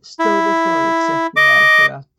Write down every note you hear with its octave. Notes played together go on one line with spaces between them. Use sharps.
E4
D#5 D6